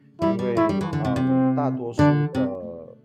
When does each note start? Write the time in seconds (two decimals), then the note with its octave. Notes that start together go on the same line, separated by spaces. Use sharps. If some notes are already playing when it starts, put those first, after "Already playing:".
0.21 G3 E4
0.39 G3
0.56 A3 E4
0.69 G3
0.81 E3
0.93 D3
1.05 C3
1.16 C3
1.28 C4
1.98 D3 D4
2.35 C3